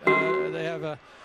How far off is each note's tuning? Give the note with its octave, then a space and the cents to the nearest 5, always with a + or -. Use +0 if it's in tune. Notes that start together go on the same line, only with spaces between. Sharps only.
F#4 +20